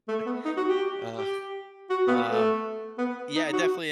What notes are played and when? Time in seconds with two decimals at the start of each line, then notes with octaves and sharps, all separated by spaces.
0.08 A3
0.26 B3
0.45 D#4
0.57 F#4
0.69 G4
1.18 G4
1.90 F#4
2.07 B3
2.27 A3
2.98 B3
3.35 D#4
3.53 F#4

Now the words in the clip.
uh, um, yeah, definitely